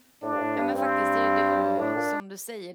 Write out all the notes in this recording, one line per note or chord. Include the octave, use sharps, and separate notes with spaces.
A2 D4
G2
A2
G2
G2 C4
A2 D4
A#2